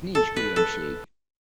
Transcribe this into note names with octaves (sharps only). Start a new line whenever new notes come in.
A4
B4
A4